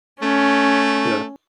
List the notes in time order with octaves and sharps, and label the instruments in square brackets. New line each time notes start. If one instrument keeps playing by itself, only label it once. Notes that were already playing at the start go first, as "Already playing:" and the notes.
[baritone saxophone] A3 [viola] C#4